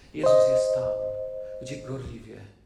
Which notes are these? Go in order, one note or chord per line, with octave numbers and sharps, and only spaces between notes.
C5 D#5